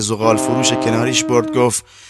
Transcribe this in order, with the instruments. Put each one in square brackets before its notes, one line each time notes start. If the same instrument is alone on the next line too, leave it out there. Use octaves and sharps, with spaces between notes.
[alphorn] C3 [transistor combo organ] D#4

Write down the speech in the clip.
زغال فروش کناریش برد گفت